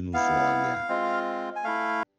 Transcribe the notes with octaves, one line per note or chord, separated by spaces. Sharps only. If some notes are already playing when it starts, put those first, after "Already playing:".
B3 E4 F5
G#3 C4 F4
G#5
A3 E4 F5